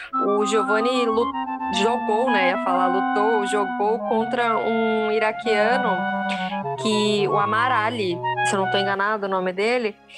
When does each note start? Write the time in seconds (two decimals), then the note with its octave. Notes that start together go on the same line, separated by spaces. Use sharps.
0.13 C4 E6
0.27 D6
0.40 D#6
0.53 E6
0.67 F6
0.80 D#6
0.94 D6
1.07 C#6
1.20 C#4 C6
1.33 C4 A#5
1.46 C4 A5
1.59 C4 A5
1.73 A#3
2.00 A#3
2.26 B3 G#5
2.40 C4
2.53 B3 E5
2.66 C4
2.73 F5
2.78 F#5
3.32 B3
3.50 C4
3.68 B3
3.85 G3 F#5
3.98 G#3 G5
4.11 A3
4.20 F#5
4.25 A#3
4.38 F5
5.44 A3 F#5
5.57 G#3
5.70 G3
5.84 F#3
5.97 G3
6.11 G3
6.23 G3
6.37 F#3
6.50 G3 G#5
6.63 C#3 A5
6.77 C3 A#5
6.84 C6
6.90 B2 B5
7.02 C3
7.16 D3
7.29 D3 C#6
7.43 A2
7.55 C6
8.09 B2
8.23 A#5
8.36 G#5
8.62 F#5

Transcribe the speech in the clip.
o Giovanni lutou jogou, né? Ia falar, lutou, jogou contra um iraquiano que o Amar Ali, se eu não estou enganado o nome dele,